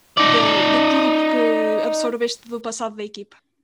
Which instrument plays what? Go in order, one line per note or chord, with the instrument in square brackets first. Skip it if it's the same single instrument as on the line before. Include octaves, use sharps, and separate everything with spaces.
[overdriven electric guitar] D#4 D5